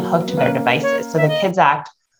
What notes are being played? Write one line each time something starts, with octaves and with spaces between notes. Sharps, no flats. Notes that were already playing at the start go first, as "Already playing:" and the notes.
Already playing: F#3 A#3
B3
A#3 C#4 B4
C#5
E5
D#5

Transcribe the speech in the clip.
hooked to their devices so the kids act